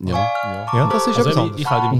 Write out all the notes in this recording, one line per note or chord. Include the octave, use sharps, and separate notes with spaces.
D5 F5 G#5 C#6
F6
A5 A#5 C#6 D6
G4 A4 C5 D6 F6
F#5 A5 B5 C#6 F6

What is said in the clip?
Ja. Ja. Ja, das ist also etwas ich, anderes. ich habe immer Mhm.